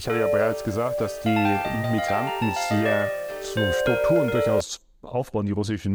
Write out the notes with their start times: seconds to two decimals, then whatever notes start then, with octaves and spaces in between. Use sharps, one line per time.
0.10 D3 A4
0.39 A3 D#4 G4
0.68 D3
0.98 A3 D#4 G4
1.26 F3 F5
1.36 A5
1.45 G5
1.55 A3 D#4 G4
1.65 D#5
1.84 F3 D#5
1.98 F5
2.08 G5
2.13 A3 D#4 G4 A5
2.27 A#5
2.42 F3 A5
2.56 F5
2.71 A3 D#4 G4 D#5
2.85 D5
2.99 F3
3.28 A3 D#4 G4
3.57 D3 C5
3.86 G3 A#3 A#4
4.16 D3 A#4
4.28 A#4
4.35 A4
4.45 G3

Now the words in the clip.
Ich hatte ja bereits gesagt, dass die Migranten hier so Strukturen durchaus aufbauen, die russischen